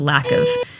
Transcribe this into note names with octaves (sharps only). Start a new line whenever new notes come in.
B4